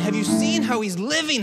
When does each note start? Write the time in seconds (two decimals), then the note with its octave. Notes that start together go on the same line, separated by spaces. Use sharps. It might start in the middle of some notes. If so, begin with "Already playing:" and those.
Already playing: D3 F3
0.27 A2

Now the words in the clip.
Have you seen how he's living?